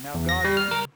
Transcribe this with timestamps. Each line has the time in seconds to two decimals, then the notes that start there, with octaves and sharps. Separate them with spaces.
0.14 E2
0.29 A#6
0.45 G3
0.57 F6
0.71 A#4